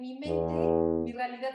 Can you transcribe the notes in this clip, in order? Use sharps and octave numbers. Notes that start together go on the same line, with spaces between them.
E2